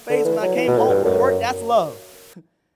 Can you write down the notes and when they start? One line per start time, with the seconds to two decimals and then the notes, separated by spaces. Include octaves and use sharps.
0.10 D3
0.25 E3
0.42 F#3
0.57 E3
0.68 B2
0.78 A2
0.89 G2
1.05 F#2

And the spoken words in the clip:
face when I came home from work. That's love.